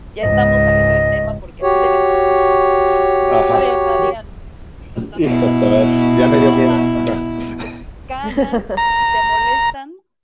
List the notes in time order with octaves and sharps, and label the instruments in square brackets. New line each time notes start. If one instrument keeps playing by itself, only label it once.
[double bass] C#2 G#2 [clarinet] D#5
[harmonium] F#4 G4 C#5
[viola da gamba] B2 E4
[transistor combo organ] A#5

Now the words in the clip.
Ya estamos saliendo del tema porque así debe de ser. Ajá. A ver, Hijas, tan, a ver, ya me dio miedo. Cosas. Ajá. cagan y te molestan